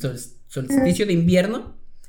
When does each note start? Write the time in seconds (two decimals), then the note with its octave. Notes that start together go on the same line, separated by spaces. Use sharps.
0.70 C#4
0.78 C4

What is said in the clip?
sol- solsticio de invierno,